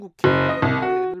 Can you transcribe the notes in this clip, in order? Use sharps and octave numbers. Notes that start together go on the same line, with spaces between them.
F#1
D#5
C2
F#4